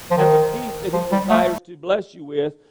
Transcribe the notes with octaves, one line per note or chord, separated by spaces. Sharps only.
F3
D#3
F3
G3
A3